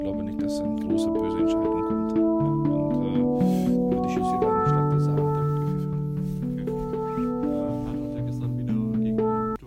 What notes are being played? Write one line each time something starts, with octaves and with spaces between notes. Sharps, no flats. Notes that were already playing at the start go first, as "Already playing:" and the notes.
Already playing: D4
A3
D4
A3
E4
A4
E4
A4
A3
E4
D3
D4
B3
B3
F#3
B3
F#4
F#4
A4
D3
D3
A4
D3
F#3
D3
F#3
B3
A4
A4
B3
D4
B2
D4
B2
B2
A3
A3
A4